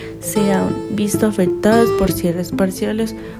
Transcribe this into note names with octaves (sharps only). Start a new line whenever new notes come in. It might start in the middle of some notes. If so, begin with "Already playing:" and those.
A4
G4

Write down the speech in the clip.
se han visto afectadas por cierres parciales